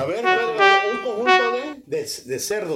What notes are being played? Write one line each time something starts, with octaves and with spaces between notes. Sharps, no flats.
F#4
G4
F#4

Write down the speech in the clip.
A ver, ¿cuál- un conjunto de De, de cerdos.